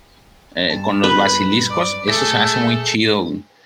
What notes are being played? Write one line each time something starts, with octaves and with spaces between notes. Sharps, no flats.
G2 A5
B4
D5
A3 G#4 A4